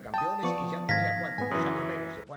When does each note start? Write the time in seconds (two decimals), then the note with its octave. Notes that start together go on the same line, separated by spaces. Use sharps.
0.14 G5 A5 D#6
0.43 F3 B3 D5 C#6
0.89 G#2 D#3 F5 G#6 A#6 B6
1.38 G#2 B3 G#5
1.51 F#2 E3 D#6